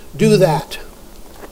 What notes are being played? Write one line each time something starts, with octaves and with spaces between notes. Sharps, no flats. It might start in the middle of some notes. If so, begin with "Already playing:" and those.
D#3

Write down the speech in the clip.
do that.